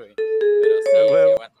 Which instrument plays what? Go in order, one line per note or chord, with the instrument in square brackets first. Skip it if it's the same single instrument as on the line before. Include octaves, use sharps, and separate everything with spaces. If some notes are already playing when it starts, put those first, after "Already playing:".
[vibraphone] A4
G#4
A4
C#5
C#5